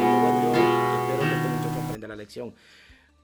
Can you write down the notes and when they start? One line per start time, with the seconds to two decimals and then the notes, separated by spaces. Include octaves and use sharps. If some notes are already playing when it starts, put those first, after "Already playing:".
Already playing: B2 G#3 B3 D#4 F4
0.53 B2 G#3 B3 F4
1.20 D#3 B3 D4